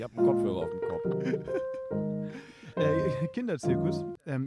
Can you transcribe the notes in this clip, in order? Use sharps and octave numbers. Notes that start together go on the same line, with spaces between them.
A#2 G#3 F4
A#4
A#4
C3 D#3 F#3 A#4
C5
G#2 D#3 G#3 A#4
F#2 D#3 F#3 C5
F#2 D#3 G#3 F4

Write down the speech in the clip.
habe einen Kopfhörer auf dem Kopf. Äh, Kinderzirkus. Ähm,